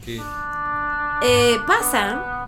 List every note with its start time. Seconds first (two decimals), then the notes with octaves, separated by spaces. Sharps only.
0.19 D4
1.81 B3